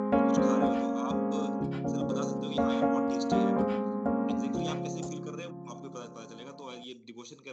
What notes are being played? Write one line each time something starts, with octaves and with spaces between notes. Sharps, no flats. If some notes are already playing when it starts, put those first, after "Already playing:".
Already playing: G#3 C4
A#3 C#4
G#3 C4
A#3 C#4
G#3 C4
C#3 F3
A#3 C#4
C#4
G#3 C4
A#3 C#4
A#3 C#4
G3 A#3
G#3 C4
A#3 C#4
A#3 C#4
C#3 F3